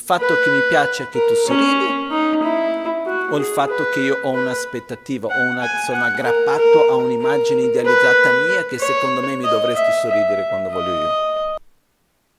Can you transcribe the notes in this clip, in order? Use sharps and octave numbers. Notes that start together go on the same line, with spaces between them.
B4
A#4
C#4
D#4
E4
F#4
G#4
B4
B4
F#5
G#5
F#5
A#4
A#4
A#4
B4
C#5
D#5
E5
E5
D#5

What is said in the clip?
fatto che mi piace che tu sorridi? O il fatto che io ho un'aspettativa, o una, sono aggrappato a un'immagine idealizzata mia che secondo me mi dovresti sorridere quando voglio io?